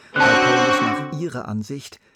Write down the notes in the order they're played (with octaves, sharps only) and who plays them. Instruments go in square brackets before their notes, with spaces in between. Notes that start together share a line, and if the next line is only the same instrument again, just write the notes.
[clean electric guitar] D3 C#4 [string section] C4 F#4 [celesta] A5 F#6